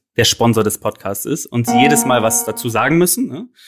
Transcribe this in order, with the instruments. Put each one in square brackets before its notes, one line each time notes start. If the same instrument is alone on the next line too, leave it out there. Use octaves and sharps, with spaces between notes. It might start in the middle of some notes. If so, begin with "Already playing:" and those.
[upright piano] A#3 F#5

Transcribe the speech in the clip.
der Sponsor des Podcasts ist und sie jedes Mal was dazu sagen müssen ne?